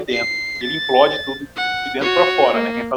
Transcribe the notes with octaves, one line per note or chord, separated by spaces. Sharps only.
C7
A6
F#5
F#4 C#5
A#3